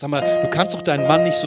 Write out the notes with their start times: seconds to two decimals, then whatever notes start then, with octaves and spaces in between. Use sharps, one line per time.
0.16 F5
0.22 F3 D#5
0.59 F3
0.98 F3 D#5
1.05 F5
1.13 D#5